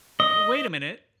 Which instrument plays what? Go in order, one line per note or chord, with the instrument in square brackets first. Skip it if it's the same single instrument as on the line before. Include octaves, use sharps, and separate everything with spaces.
[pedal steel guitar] D#5